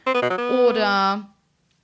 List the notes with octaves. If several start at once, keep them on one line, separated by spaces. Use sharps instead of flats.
C4
B3
B2
F#3
B3